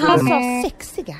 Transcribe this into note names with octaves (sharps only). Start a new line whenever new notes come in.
F4
C#3
C3
B3